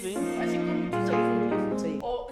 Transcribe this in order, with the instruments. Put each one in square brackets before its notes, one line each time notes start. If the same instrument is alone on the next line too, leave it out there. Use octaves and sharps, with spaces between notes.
[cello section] F3 A#3 D#4 [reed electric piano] C#4 F4
[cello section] A#2 G3 A#3 [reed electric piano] F4 G#4
[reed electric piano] F4 G#4
D#4 G4
G#3 C4